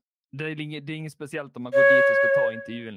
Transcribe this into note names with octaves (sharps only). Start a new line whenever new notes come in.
C#5